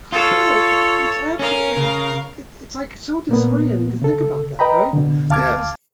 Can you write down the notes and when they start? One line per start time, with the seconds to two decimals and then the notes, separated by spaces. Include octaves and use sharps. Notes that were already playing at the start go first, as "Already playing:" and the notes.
0.12 F4 A4 C#5
1.39 C#4 A#4 F5
1.77 C#3
3.29 A#2 A#3 B3
4.02 C#3 A4
4.59 B4 D#5 G5 A#5 B5
4.93 B2 D3
5.30 D2 F5 A5 D6 F6 G#6